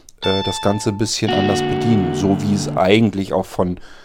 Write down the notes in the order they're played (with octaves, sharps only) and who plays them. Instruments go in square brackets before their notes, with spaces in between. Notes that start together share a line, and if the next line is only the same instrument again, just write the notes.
[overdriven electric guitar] A5
[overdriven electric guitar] D3 A#3 [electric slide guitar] F#4